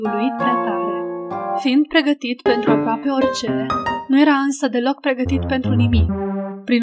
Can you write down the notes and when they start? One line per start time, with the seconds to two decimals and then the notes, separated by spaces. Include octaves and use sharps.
0.05 A#3 G#5
0.39 F3 C#5 A5 C#6
1.30 G3 F4 G4
2.46 G#4
2.67 D3
3.21 C5
3.47 C3
3.70 D#6
3.86 A#5
5.25 F2
5.64 G#2
5.92 E2
6.09 G3